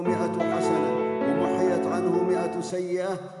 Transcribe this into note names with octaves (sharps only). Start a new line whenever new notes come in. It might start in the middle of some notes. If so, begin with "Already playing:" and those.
A2 F#3 A4
E4
F#4
A4
B4
A4
C#4
A4
F#4
F#4
A2 F#3 F#4
A4
A4
F#4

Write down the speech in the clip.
مائه حسنة ومحيت عنه مائه سيئة